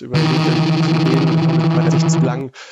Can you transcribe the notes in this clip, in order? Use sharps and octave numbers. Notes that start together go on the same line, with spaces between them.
D#3 E3